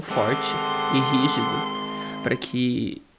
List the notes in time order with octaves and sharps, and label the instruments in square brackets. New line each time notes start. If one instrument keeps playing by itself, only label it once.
[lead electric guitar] G#3 C4 [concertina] G4 A4 F#5 [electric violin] C6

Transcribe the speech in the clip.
forte e rígido para que